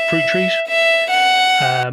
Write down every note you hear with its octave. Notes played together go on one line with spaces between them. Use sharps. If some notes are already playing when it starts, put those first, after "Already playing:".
Already playing: E5
E5
F#5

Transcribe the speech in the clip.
fruit trees uh,